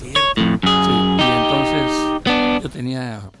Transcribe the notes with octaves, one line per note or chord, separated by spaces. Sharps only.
C#5
F2 A2
F#2 G#4
D#4 G4
B3 D4